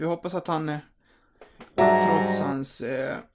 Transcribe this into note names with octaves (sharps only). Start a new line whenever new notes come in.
G#2 F#3 G3 D4 E5 A#5